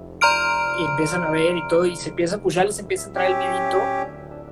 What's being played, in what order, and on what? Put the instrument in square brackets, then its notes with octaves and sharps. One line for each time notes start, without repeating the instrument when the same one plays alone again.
[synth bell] D5 A#5 C6 F6 D7
[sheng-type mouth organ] C#4 G4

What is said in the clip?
Y empiezan a ver y todo, y se empieza, pues ya les empieza a entrar el miedito